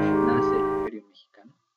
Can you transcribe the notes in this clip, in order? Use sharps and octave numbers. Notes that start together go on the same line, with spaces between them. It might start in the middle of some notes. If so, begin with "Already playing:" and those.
Already playing: G#1 G#2 D#3
G4